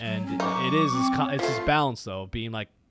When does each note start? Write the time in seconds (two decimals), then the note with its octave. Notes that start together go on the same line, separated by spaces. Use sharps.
0.05 F#3
0.26 C#4
0.40 F#3 D#4 C#6 D6
0.91 C4
1.25 C#5
1.39 F3 A3 F4 F5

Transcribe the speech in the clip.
and it is it's, it's this balance though of being like